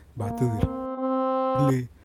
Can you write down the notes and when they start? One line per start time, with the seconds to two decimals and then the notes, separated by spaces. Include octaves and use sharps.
0.20 A#3
0.60 C4
0.98 C4